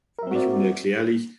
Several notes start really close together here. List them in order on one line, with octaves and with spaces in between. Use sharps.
A#4 E5 C4 F#4 D5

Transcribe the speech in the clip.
für mich unerklärlich.